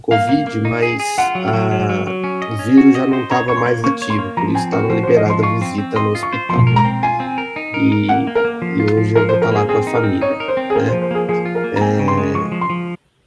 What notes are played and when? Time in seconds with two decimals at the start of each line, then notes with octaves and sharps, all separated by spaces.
0.11 A#3 F5
0.29 A#3
0.47 A#3
0.65 D#4
0.82 G#4
1.00 G#4
1.18 F4 F#5
1.35 F#3
1.53 F#3
1.71 F#3
1.89 F#3
2.07 F#3
2.24 C#4
2.42 D#5
2.59 C#4
2.77 F#4
2.95 D#5
3.13 C5
3.30 C#5 A#5
3.48 C#5 C#6
3.57 C6
3.66 A#3
3.84 A#3 C#6
4.02 C#5
4.10 C6
4.19 A#3
4.37 F3 A#5
4.55 C4 G#5
4.72 F#4 A#4
4.90 F3 C5
5.03 C5
5.07 F3
5.17 D#5
5.26 F3 C6
5.43 F4 C#6
5.62 C4
5.78 C4
5.96 D#5 C6
6.15 F4
6.23 C#6
6.33 C5
6.49 F3 C6
6.67 A#4
6.76 A#5
6.85 C4
7.03 F4 G#5
7.20 C4
7.38 A#4
7.56 D#4
7.74 A#4
7.92 A#4
8.09 A#3 F#5
8.27 A#3
8.35 A#4
8.45 A#3
8.62 F3
8.80 F4
8.97 F3
9.15 F3 A#4
9.29 C5
9.34 F3
9.42 A#4
9.52 A#3 G#4
9.69 C4 G#4
9.87 D#4
9.95 A#4
10.04 C4
10.21 D#4 C#5
10.40 A#4
10.48 C5
10.57 C4
10.70 G#4
10.75 A#3 A#4
10.88 C5
10.92 F3
11.02 C5
11.11 A#3 G#4
11.29 F3 G#4
11.45 F4
11.55 A#4
11.64 A#3
11.76 A#5
11.81 C4 G#5
11.99 C#3
12.08 C6
12.17 G#3
12.34 F3 C#6
12.52 F3
12.61 C6
12.70 F3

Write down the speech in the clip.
Covid, mas a, o vírus já não estava mais ativo, por isso estava liberada a visita no hospital. Uhum. E, e hoje eu vou estar tá lá com a família. Né? É,